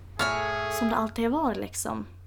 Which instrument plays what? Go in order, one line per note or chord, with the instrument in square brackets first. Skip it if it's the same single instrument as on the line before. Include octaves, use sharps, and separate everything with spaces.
[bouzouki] A2 C#5 G#5 [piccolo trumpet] G#4 [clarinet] E5 [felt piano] F6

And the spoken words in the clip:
som det alltid har varit liksom.